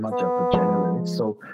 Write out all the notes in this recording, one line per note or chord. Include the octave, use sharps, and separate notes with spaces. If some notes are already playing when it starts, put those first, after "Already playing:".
B3
F3 G#3